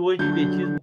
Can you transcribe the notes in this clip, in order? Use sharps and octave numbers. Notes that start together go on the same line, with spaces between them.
D3 F#3 G6